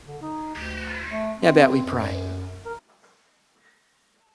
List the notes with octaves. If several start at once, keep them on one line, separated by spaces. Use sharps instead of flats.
D3
D#4
D2
A3
C4
F#2
A#4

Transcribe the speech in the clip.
How about we pray?